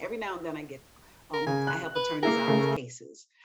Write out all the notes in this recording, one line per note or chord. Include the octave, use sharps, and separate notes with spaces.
A#4
C#3 G#5
F#6
B4
A#3 E4 G#4 A#4
C#3 A3